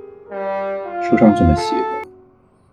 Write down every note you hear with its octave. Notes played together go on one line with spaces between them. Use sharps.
G3
F4
A4